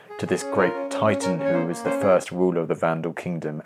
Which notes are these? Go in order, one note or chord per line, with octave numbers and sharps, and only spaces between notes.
G#4
G#4
C#4
F4 A#4
C#4
C#4
C#4
C#4 A#4
C#4
C#5
A#3 C5
A#3
C#4 C5
G#4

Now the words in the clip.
to this great titan who was the first ruler of the Vandal kingdom?